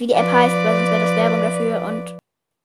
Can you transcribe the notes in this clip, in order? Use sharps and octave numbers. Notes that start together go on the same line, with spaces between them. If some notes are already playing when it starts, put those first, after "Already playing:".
F3 B4 D5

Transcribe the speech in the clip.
wie die App heißt, weil sonst wäre das Werbung dafür und